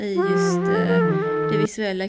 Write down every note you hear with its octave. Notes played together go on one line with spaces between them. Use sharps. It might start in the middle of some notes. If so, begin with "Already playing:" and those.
F4
F3 G4
F4
G4
A4
A#4
D#3 A4
G4
A4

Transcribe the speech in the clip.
i just eh, det visuella